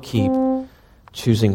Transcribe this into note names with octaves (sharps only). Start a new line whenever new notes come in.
C4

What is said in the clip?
keep choosing